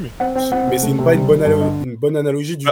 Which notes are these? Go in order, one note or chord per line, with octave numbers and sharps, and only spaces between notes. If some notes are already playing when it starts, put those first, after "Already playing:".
C4 F#5
C4 G5
C4 F#5
C3
A3
C3
G3
G3
G2
D3 D#5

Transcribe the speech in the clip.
Oui, mais- C'est- une, pas une bonne, une bonne analogie Bah.